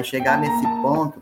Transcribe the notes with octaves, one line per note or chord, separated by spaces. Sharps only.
G5
A#3 A5
A#5
A#3
A5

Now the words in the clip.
e chegar nesse ponto,